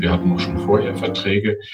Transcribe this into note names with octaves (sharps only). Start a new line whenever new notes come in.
F#2
F3
G#1
F3
G#1
F#2
D4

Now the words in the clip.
Wir hatten auch schon vorher Verträge.